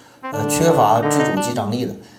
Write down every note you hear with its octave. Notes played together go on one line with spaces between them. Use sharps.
C4
D3 D4
D3 D#4
D#4
D4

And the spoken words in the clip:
呃缺乏自主肌张力的，